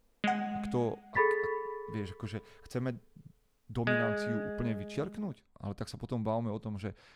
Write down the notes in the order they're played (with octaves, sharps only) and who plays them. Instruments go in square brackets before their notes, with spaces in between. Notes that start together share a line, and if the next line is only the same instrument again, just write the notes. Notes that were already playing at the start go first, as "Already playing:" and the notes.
[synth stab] G#3 F#5
[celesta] G#4 A4 B5 A6 B6
[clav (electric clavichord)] G#3